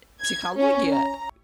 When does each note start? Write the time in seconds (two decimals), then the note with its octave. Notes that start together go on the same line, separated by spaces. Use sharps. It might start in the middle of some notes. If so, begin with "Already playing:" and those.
0.21 G#6
0.56 C#4
0.90 A#5